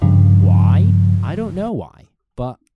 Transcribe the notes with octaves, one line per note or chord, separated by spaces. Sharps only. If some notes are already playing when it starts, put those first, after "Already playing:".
G2 C#3 F3